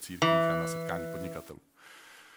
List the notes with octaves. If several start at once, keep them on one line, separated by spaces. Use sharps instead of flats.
E3